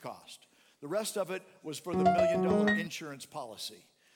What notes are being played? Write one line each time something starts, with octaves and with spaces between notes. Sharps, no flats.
F#3
F5
E5
F#3
G#3
A#6